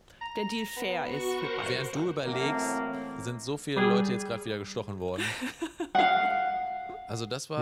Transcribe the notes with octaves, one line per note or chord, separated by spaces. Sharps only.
A#5
B3
F#4 C#6
A#4 C5 F#5
F#2 A2 E3 A3 A#3 C4
G3 G#4
F5 F#5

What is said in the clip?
der Deal fair ist für beide. Während Seiten. du überlegst, sind so viele Leute jetzt gerade wieder gestochen worden. also das war.